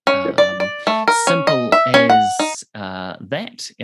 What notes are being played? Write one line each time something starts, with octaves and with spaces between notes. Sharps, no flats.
C#4
D5
D5
A3
A#4
C#4
D#5
E5
C#4
F#5
D#4